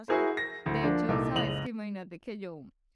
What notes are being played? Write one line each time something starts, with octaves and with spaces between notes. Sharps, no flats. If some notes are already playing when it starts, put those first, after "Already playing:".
E4 F#4 G#4 A#4 C5
A#6
D2 A2
F3 A#3 D4
C2 A#2 D#4 A4 D6
F#1 C#2 D#5 F7 F#7